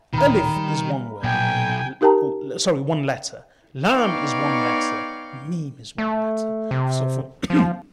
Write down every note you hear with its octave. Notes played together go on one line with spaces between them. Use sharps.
D1 A#2 D#3 A#4 B4
G3
B1 A#2 G5 G#5
D#4 G4 A#4 G5 A5 A#5
B3 D#4 C#5 D5 F5 G5
A3
C3
F3